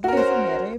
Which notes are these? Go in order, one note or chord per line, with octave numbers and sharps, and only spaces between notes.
C#4 F#4 A#4 C5